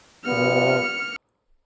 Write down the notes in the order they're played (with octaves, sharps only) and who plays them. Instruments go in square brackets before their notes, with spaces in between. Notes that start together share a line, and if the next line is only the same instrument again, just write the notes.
[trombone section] A#1 G2 A#2 [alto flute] B3 [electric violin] F6 C#7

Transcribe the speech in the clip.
So,